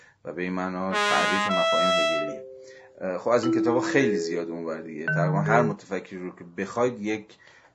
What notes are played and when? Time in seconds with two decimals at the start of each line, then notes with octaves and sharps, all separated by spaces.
0.93 G#3
1.50 E5
3.43 E4
4.01 G#4
5.08 D#3
5.46 G#4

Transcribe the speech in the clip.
و به این معنا تعریف مفاهیم هگلیه. خب از این کتاب خیلی زیاد اون دیگه. تقریبا هر متفکری رو که بخواید یک